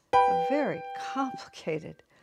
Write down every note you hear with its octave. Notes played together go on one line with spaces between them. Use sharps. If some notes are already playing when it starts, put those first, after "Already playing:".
B4 G5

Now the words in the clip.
a very complicated